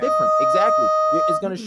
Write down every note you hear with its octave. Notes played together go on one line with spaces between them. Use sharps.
D#5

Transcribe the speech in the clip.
different. Exactly. You- It's going to mm-hmm.